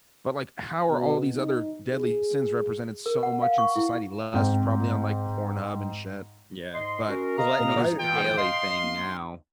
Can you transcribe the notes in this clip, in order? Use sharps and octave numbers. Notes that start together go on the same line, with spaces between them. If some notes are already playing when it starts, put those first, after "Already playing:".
B2
D#4
G#4
A#4
F#5
F5
C#6
E4
G#2 C4 G5
G#2 D#5 C6
C#4 F#4 A#4
D#5 F5 A#5
E3 F4 G5
D#5 F5 C6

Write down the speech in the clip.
but like how are all these other deadly sins represented so much in society? Lust, probably on like Pornhub and shit. Yeah. But Gluttony you know, is a gotta daily thing now.